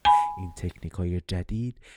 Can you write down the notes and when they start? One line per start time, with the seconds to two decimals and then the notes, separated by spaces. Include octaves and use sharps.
0.05 G#5 B5